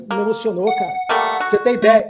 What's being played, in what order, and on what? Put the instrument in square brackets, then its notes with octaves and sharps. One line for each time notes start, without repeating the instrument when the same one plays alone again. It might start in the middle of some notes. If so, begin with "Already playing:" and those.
[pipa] A#3
[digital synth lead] F#5
[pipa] G3 A3 A#3
F#4
[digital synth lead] A3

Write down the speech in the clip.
me emocionou, cara. você tem ideia,